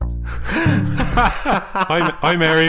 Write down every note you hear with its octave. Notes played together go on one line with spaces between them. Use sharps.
A#1
G#2 C#3 F3 D4
D#1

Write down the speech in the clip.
Hi, hi, Mary.